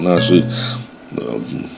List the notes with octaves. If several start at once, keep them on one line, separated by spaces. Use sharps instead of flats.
B2 A3 C#5